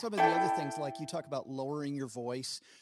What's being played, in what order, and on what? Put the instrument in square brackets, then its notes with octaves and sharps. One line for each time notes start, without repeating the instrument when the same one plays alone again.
[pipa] E4 A4 G5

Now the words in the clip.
some of the other things, like you talk about lowering your voice,